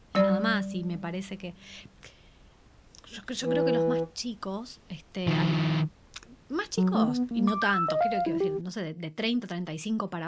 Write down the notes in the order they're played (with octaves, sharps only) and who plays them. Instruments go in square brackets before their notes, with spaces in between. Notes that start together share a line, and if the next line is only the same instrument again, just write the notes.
[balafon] G3 D5
[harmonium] E3
[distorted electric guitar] D#3 F3
[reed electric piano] F#3
A3
B3
A#3
D6
G6
E6
D#5
F5
E4
G4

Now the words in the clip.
y nada más. Y me parece que yo, yo creo que los más chicos, este, al, más chicos, y no tanto, creo que decir, no sé, de, de 30, 35 para